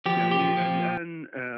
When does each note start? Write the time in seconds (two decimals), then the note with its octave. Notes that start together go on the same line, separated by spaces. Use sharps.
0.06 F3 G4
0.23 A#2
0.31 G4
0.40 F3
0.57 F3
0.74 A#2